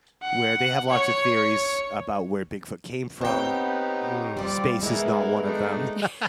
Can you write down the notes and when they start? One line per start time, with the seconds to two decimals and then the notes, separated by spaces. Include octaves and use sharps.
0.22 F#5
0.90 C#5
3.21 B3 C4 D#4 G4 B4 C#5 F#5 G5
4.37 G3 C4 F4 D5
4.83 E3 G#3 B3 E4 A#4
5.43 A3 D4 D#4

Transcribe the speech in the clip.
where they have lots of theories about where Bigfoot came from. Space is not one of them.